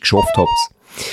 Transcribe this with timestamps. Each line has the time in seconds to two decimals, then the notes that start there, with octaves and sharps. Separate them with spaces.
0.17 A#5
0.26 E5
0.36 A5
0.45 A#5